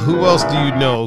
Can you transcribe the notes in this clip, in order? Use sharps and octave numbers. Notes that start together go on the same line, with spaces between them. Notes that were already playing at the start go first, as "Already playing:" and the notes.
Already playing: G#2 D#3
C3
B4
E2 A#4
E2 E5
F2 F5
E5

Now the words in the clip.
"Who else do you know